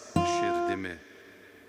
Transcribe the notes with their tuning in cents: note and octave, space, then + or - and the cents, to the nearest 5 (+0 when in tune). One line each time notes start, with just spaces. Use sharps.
F4 -10